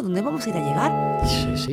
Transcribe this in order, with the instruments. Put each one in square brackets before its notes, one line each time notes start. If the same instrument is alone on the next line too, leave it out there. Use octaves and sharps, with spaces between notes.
[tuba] D#2 [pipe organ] E5
[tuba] D2 [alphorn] G#4
[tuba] D3 [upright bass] B3 E4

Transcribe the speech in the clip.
¿Dónde vamos a ir a llegar? Sí, sí.